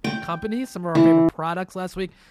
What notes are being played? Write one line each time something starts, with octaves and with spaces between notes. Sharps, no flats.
G5
E3